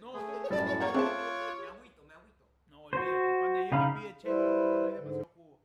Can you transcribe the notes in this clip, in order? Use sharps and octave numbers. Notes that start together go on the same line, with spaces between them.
A3 G#4
F#2 A2 G3 E4 A4 A5
A#3 A#4 C#5 F#5
A3 C4 F4 G#4 E5 A5 D6 F#6
F#4 C5
C#3 D#4 F5 B5 F6
G3 E4 B4 C5
G#2 D3